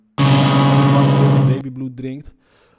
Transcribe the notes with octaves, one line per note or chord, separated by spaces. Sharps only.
B1 C#3